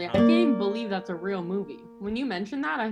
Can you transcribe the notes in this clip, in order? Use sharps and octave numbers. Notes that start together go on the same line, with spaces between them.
A#3 D5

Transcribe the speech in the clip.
that. I huh? can't even believe that's a real movie. When you mentioned that, I